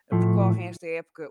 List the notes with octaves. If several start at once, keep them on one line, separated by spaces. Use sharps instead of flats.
A2 F3 A3